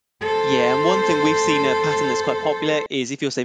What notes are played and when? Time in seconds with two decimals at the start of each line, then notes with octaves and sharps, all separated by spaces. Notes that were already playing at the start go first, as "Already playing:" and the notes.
0.23 A4 C5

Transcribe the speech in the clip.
Yeah, and one thing we've seen a pattern that's quite popular is if you're say